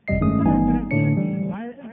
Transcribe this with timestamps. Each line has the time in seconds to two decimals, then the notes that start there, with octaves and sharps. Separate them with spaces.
0.08 G1 F2 C3 G3 D#5 C7
0.21 G2 D#3 G#3 A3 C#4 D#6
0.45 G1 E3 G3 B3 D#4 G#5
0.91 A2 D3 A3 D4 C#5 C#7
1.16 E3 G3